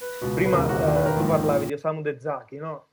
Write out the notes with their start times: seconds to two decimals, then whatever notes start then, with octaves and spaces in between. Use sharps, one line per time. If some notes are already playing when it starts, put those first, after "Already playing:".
Already playing: B4
0.21 C#2 B2
0.45 B4
0.53 E1 D#2 C#3 A#4
0.69 F#4
0.85 E1 D#2 D#3 E4
0.95 B4
1.06 A#4
1.16 A#1 G#2 D#3
1.49 A#2